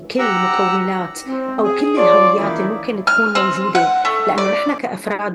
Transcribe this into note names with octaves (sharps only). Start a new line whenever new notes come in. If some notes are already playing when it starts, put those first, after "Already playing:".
G4 F#5 A#5 E6
C4
G#4
D4 F4 C#5 D5
D#3 E3 A#3 C#4 D#4 E4
F6
C4
F#5
A3
D5